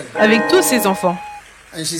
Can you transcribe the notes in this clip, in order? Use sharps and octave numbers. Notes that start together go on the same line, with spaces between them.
C2 D#3 D4 B4 C5 D#5 G#5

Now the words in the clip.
avec tous ses enfants.